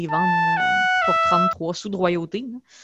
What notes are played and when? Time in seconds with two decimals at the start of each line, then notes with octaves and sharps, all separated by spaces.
0.10 A5
0.57 F#5
1.02 E5